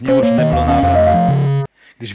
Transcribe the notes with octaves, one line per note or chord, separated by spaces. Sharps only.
C#4 C5
A#3 C#5
D#3 D#5
D#2 F5
C#4 F5
F2 F5
A3 D#5
F5
F3
C#3